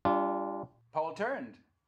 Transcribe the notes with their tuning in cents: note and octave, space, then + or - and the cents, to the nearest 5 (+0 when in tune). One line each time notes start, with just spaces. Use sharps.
G3 +25 D4 -20 F4 -20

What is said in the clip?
Paul turned,